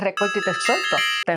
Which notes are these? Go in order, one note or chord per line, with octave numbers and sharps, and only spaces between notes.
D#6 E6 G#6 E7
A6
D#6 A#6 C7 E7 F7
G#6 C7 G7
C7 D7 F#7